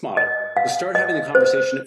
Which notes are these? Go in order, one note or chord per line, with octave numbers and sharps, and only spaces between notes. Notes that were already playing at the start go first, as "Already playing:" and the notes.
D#5
F5
D#5
C5